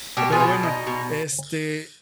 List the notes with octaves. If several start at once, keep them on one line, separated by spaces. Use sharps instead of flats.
B2 G4
F4 G#4
B2
D#4
B2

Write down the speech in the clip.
Pero bueno, este.